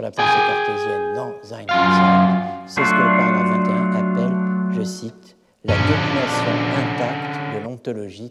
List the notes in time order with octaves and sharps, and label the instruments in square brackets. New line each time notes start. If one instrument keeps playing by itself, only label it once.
[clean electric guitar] G#4 G5 G#5
F#2 F4 F5
[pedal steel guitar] F#3 A3 D4 F4 F#4
[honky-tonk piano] A#1 [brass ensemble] B2 F3 D4 [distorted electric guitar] D3 C#4